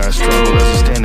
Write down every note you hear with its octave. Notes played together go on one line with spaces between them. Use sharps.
A#3 F4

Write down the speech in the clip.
I struggled as a stand